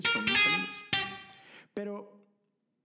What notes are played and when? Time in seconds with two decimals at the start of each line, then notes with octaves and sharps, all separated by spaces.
0.05 A#4
0.28 G4
0.35 G#4
0.94 G4